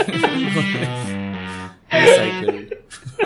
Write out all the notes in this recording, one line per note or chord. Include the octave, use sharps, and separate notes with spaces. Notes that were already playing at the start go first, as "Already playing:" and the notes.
E4
D4
C4
G3
B2
G2
F#2
E3
F#3
F#3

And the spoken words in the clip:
we'll recycled